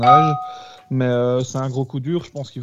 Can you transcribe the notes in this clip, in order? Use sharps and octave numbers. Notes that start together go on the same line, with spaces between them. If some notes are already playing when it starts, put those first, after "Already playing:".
F#5 D#6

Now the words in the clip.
âge. Mais c'est un gros coup dur. Je pense qu'il